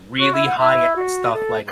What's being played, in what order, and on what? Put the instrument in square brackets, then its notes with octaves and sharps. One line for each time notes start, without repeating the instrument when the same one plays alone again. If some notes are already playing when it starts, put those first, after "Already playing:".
[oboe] F#4 [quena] C#5
[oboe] E4 [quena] E5
[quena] F#5
[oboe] E4 [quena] E5
[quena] F#4
A4